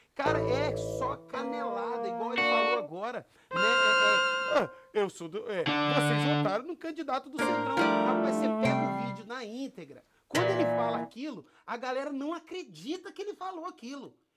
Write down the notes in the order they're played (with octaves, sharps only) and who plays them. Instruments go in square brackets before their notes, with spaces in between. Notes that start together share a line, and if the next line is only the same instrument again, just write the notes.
[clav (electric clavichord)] A1 D#4 [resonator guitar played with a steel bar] E3
[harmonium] A#3 [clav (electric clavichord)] B4
[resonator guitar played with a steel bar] D4 [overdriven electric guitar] F#4
[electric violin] C5 F6
[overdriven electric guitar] D3 D4
[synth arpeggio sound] A2 D4 [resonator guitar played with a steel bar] A#3 C5 [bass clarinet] A#4
[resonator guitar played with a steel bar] F3 G3 D5 [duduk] A3 [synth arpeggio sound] D4 E4 F4
[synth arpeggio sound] C3 C7 [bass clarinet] G3 [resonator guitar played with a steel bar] G5
[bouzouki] A#2 E3